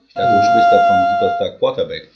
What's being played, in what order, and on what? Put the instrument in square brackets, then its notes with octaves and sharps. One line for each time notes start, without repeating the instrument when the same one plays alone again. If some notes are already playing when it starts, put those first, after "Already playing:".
[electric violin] F5